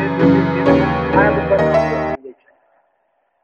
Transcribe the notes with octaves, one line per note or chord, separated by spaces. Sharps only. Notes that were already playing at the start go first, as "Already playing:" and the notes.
Already playing: F#2 C#3 E3
F#2 C#3 E3
D#2 C#3 E3 C#5
D#2 C#3 E3
D#2 D#3 D#5
E5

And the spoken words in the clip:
sii dhufa haya dubbadhaa umiyattan jechuudha.